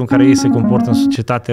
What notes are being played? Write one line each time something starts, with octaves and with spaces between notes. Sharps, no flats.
C#4
C#4
A#3
G#3
A#3
C#4